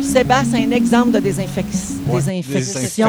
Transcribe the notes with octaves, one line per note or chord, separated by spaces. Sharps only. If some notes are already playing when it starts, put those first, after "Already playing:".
Already playing: C#4
C#2
C#3
A#3
C#4
A#3
A#3
C#4
C#3
F#3
C#2
F#3
C#4
C#3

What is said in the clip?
Sébastien, un exemple de désinfec- Ouais, désinfection.